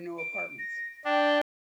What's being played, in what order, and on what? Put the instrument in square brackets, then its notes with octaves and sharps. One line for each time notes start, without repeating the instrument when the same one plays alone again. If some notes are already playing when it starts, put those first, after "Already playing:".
[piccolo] D7
A#6
[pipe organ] D4 [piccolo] G5